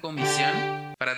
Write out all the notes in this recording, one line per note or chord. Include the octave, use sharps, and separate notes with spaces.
D3 G4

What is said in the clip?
comisión para